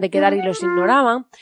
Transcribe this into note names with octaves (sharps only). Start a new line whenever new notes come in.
D4
D4
F#5
A4
F4